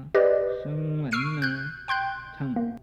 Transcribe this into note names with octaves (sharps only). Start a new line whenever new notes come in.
G4 B4 C5 D5 D#5
C#6 E6 F6 C7 D7 D#7
F#6 G6
G5 C6 F#6 G6
A#3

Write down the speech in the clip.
声闻呢乘、